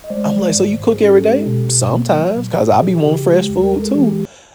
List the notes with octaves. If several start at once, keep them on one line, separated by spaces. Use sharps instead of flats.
D#5
G#3 C5 D5
D#3
G#2
G#2
G#4
C#4 G4 A4
G#3
B2
B2
A#3
F#3
A#2
A#2
F3 G#4
G4
F#4
C#3 G4
G#3
D#2
A#4
G#3 A4
G#4
E3 G4
G4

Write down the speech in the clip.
I'm like, "So you cook every day?" Sometimes, cause I be wanting fresh food too.